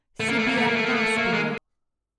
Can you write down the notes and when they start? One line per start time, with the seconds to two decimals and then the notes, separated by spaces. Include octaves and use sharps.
0.20 A3
0.29 A#3
0.39 A3
0.48 A#3
0.57 A3
0.67 A#3
0.76 A3
0.86 A#3
0.95 A3
1.18 A#3
1.33 G#3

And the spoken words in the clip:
себе на спину.